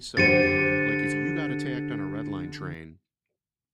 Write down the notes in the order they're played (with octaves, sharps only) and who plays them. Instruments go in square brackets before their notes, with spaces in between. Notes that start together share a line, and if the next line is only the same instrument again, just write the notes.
[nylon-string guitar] D3 G4 C5 [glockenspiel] A6 C#7 D#7